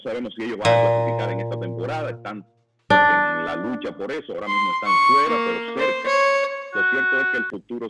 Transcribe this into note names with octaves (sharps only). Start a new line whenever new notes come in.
A#2
D4
C6
C#6
A#3
C5
C#5
F#4